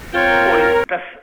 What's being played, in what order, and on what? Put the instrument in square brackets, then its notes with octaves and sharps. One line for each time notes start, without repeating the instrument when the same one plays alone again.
[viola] C4 C#5 [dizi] F4 [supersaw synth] A#4 [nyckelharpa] G5